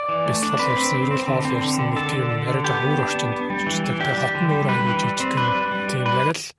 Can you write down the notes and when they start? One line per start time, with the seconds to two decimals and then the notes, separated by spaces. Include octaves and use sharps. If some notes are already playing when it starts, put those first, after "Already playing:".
Already playing: D5
0.09 E3
0.26 A3
0.42 D4
0.59 C4 B4
0.76 C4
0.94 C4
1.11 C4
1.27 D3
1.45 C4
1.62 D3
1.79 D3
1.96 D3 A4
2.13 D3
2.31 D3
2.47 D3
2.64 B3 G4
2.82 B3
2.98 D4
3.15 B3
3.32 B3
3.50 G3
3.67 E3
3.84 E3
4.00 D4 G4
4.17 G3
4.35 D3
4.51 G3
4.69 G3 B4
4.86 E3
5.03 G3
5.20 C4
5.37 D4 B4
5.55 G3
5.72 G3
5.88 D4
6.05 D4 B4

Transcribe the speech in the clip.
бясалгал ярьсан, эрүүл хоол ярьсан нэг тийм арай жоох өөр орчинд очиждаг. Тэгээ хот нь өөр аягүй жижигхэн тийм яг л